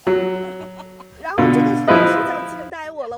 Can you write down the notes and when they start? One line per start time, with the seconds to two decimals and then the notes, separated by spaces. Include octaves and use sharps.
0.07 F#3
1.38 B2 D3 F4
1.88 F3 E4 F4 B4 D#5